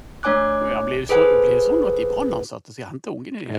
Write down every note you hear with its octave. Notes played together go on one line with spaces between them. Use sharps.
A3 D4 C#5 G#5 D6 F#6
G#4 A4 B4 C5 F#5 G#5